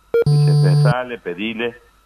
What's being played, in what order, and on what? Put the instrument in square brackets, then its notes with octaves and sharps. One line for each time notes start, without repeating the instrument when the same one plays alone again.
[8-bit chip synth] A#4
D3